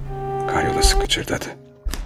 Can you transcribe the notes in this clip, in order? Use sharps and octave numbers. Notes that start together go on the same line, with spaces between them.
G4